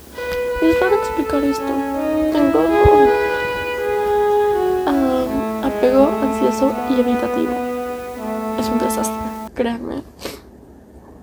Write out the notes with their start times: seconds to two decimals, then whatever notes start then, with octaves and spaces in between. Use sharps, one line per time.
0.15 B4
0.51 B4
0.88 A4
1.24 A4
1.61 C#4
1.97 D#4
2.34 E4
2.71 G#4
3.08 B4
3.82 G#4
4.55 F#4
4.91 E4
5.28 A3
5.64 G#3
6.00 A3
6.74 B3
7.48 B3
8.21 A3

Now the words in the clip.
Es raro explicar esto. Tengo apego ansioso y evitativo. Es un desastre, créanme.